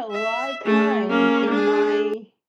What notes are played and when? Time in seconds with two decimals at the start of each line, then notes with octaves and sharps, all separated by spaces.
0.11 E5
0.64 A3 G#4
1.10 A#3 C#4
1.50 D4 G#4